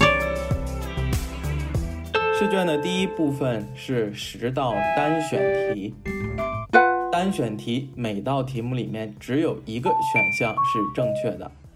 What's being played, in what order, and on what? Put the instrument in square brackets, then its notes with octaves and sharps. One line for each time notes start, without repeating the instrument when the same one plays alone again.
[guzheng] C#5 D5
[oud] A4 [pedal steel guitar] C5 A5 E6
[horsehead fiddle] E5 G#5
G4 D5
[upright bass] G3 B3 [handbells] G4 C7
[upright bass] C#2 A2
[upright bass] B3 [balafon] E5 [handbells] C6 D6 D7
[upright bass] A2
[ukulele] F4 B4 F#5
[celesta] A5
D7
C#6
D#5